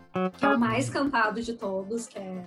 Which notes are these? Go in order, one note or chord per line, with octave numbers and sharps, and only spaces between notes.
F#3
C#4 G#4